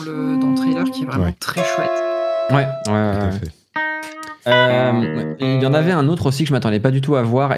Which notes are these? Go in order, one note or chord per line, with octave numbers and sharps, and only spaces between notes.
C4
F4 C#5 E5
D#4
B4
A2
D#2
C3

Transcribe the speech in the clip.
le, dans le trailer, qui est vraiment Ouais. très chouette. Ouais, ouais, Tout à ouais. fait. Euh, ouais. Il y en avait un autre aussi que je m'attendais pas du tout à voir.